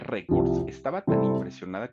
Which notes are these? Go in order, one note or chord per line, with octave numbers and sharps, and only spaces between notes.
C2 C3 F3
C3 G3 C4 E4 A4